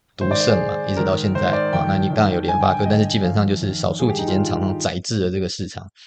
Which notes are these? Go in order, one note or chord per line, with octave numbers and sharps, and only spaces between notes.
G#2 D#3 C5
D5
C5
G#4
G#2 D#3
G#2 D#3 A#4
G#2 D#3 C5
D5
F2 D#3 G5
F2 D#3
G2 D3 G#5
G5
G5
G2 D3 D#5
F2 D#3 F5
F2 D#3
G2 D#3 G#4
G4
D#4
F4
G2 D#3